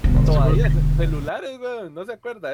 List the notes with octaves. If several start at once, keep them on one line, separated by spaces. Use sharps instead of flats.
E1 D3